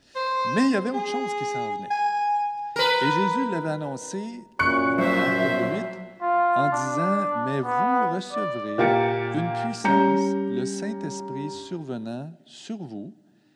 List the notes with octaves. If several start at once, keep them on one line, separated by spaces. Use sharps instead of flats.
C5
G#4
G#5
A#4 B4
F#2 A#2 C#6 F#6 C#7
F#3 C5 E5
F4
D4
B3
D5
A#2 A#3 G4 A6 C#7
G3 C#4 A#5 G6 C#7